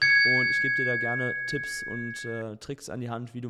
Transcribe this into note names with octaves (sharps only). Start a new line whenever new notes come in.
G#6 C#7